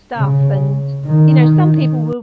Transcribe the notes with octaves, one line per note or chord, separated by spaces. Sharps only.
C#3
D#3